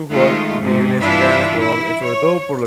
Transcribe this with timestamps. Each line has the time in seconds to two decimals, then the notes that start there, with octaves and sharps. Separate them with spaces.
0.11 D#3 G#3 A3 F4
0.60 G#2 C3
1.01 G2 E3 D4 E4 F4 E5
1.57 E4
2.02 C#5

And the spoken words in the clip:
un jugador increíble, es un gran jugador, eh, sobre todo por lo